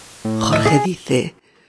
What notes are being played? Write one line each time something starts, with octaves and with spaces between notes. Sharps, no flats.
A2
D4 D#5 E5
G#4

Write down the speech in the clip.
Jorge dice,